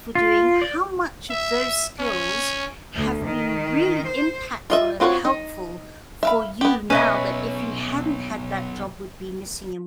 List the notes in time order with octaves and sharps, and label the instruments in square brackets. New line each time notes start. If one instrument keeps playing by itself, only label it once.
[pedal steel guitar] F4
D5
[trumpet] E5
C#4
[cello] D2
D#3
C5
[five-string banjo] F4 D#5 E5
C4 F4 F#4 C5 C#5
D#4
E5 F5 B5
B3 G4
[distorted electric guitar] B1 [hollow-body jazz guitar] C#4 [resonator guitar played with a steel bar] B4 D#5 E5